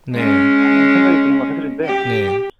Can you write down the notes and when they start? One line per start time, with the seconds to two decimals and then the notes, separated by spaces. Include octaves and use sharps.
0.13 G#3 C#4
1.83 G4